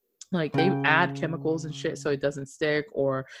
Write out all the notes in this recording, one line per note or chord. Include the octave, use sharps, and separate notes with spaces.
C#3 G5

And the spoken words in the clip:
like they add chemicals and shit so it doesn't stick or